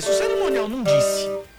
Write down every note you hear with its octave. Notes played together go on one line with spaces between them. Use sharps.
G3 A3
G3 D#4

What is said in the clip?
Se o cerimonial não disse